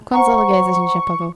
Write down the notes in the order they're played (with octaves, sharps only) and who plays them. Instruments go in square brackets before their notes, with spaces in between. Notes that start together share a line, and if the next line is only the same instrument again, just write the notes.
[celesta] C5 F#5 A#5 [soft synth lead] C#6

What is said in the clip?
Quantos aluguéis a gente já pagou?